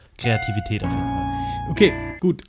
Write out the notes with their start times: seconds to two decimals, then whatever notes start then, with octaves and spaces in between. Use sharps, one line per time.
0.24 F5 F#5
0.84 A#1 F2 C#4 G#5
1.76 D4 E4